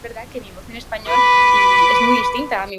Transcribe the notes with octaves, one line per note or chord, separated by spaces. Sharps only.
B4 D6